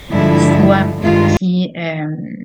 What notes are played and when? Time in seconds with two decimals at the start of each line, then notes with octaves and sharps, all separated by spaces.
0.11 G2 D3 F3 G#3 E4
1.01 G2 D#3 G#3 F4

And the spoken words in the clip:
soit qui,